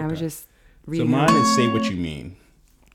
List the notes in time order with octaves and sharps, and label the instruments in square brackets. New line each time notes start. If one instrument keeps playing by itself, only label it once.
[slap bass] A3 C4 [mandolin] C#5